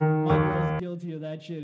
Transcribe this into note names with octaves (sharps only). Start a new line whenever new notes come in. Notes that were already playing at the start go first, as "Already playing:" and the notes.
Already playing: D#3
D#2